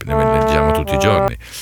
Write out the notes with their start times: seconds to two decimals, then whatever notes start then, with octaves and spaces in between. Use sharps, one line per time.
0.10 A3
0.86 G3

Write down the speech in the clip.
ne leggiamo tutti i giorni.